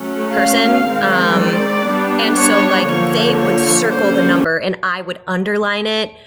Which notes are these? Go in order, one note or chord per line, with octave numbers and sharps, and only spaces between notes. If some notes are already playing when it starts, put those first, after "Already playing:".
Already playing: F#3 A3 C#4
F5
D#3 G#3 C4
D5
G3 B3 D4
C#5
D3 F3 A#3 C#5
C#5
D3 G3 A#3 C#4 C5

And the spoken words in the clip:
person. Um, mm. And so, like, they would circle the number and I would underline it.